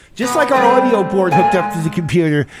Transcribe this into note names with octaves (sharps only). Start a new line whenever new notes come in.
B2 B3
G3 A3 C4 C5 G5
A#2 A3 G#5 A5
G#3